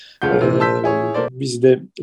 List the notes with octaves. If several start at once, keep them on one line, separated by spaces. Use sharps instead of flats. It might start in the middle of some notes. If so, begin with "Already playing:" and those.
C#2 C#3 F3 F#5 G6
C3 E3
A5 C6 E6 G6 B6
E4 G#4 C#5
A#3 A4 C5 D5